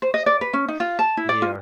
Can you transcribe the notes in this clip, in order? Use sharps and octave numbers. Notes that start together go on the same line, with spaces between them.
C5
D#5
D5
B4
C#4
D#4
F4
A5
E4
D5
F4